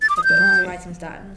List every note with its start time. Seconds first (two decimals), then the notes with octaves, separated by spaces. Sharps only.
0.02 A6
0.09 D6
0.17 D#6
0.24 G6